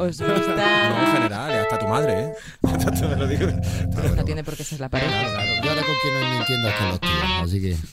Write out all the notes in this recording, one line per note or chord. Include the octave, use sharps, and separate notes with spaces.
E4 G#4
F4 D#5
D#4 E4
A4 E5
D1 F2 C4
C3
G4
D#5
F5
D4
C5
D#4
F5
G#2
F3
F#3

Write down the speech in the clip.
¿Os gusta? No, en general, hasta tu madre, ¿eh? Te lo digo. No tiene por qué ser la pareja. Claro, claro, Yo claro. ahora con quien no me entiendo es con los tíos, así que